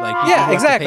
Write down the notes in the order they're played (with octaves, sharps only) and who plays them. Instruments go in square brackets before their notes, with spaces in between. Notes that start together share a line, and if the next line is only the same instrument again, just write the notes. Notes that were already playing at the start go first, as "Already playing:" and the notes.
Already playing: [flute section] F4
B5 D6
A5
F4 G5 B5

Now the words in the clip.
Like people yeah, exactly.